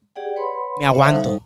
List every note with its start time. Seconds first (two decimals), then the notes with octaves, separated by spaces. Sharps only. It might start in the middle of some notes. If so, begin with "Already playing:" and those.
0.16 G4 G#4 D5 F#5 G5
0.36 B4 C#5 F#5 B5 C6
0.93 C5 C#5 E5 F#5
1.08 G3 D#4 A4 C5 F5 D#6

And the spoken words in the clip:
Me aguanto.